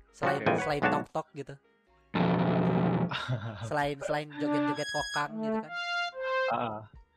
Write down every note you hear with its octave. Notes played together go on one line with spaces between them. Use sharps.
F3 G3 F#4
A#1 F2 E3 F3 G5 G#5
B4 C#5 F#5
B1 G#3 D4 F#4 C#5 A5
B1 F2
D4
G#6
A3
F5
C5